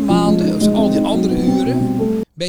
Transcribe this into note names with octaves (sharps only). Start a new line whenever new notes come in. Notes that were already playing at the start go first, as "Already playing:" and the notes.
Already playing: C#4
F3
G#3
D#4
G#3
C4
D#4
F#3
B3
C4
B2
G3
A3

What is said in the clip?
maanden, of al die andere uren, ben